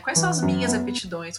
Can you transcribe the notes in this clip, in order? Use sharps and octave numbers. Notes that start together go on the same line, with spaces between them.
E3
F#2
B3